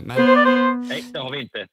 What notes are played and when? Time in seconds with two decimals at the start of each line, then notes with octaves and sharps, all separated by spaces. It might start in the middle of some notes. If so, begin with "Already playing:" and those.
0.16 B3 C5
0.26 C5
0.36 D5
0.46 C5
0.56 C5